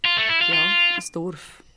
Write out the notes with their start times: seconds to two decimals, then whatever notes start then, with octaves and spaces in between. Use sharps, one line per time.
0.05 F4
0.17 A3
0.29 E4
0.41 F4
0.53 F4